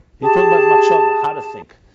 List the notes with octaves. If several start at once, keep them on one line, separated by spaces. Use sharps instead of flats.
G4 G#4 A5